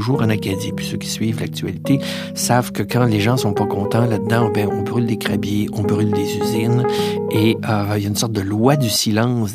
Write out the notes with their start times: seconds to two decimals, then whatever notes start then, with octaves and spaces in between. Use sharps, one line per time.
0.14 G2 E3 G3 A#3 A#4
0.53 B4
0.72 E2 D#3 G3
1.29 G#2 D#3 A#3
1.85 G2 E3 G3 B3 C#5
2.42 C#2 B2 G3
2.91 A#4
2.99 D#2 D#3 G#3 B4
3.19 G4
3.37 G#4
3.56 B2 G#3 B3 G4
3.71 G#4
3.85 B4
3.99 C#5
4.13 G2 G3 A#3 A#4
4.27 G#4
4.42 G#4
4.56 G4
4.70 B2 G#3 B3 G4
5.27 C#2 B2 G#3 B3
5.84 G#2 E3 G#3 B3 G#4
6.13 G#4
6.41 E2 B2 G#3 B3 G#4
6.55 A#4
6.69 G#4
6.84 G#4
6.98 G#2 E3 G3 A#3 G#4
7.17 A#4
7.28 B4
7.36 A#4
7.55 G#2 D#3 G#3
8.12 G2 G3 A#3
8.68 A#2 G#3 B3 D#5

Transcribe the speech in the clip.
jours en Acadie. Puis ceux qui suivent l'actualité savent que quand les gens sont pas contents là-dedans, ben on brûle des crabiers, on brûle des usines et euh, il y a une sorte de loi du silence